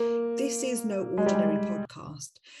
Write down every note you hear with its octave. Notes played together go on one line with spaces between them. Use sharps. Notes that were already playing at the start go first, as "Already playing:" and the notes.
Already playing: A#3
G#3
G3
G#3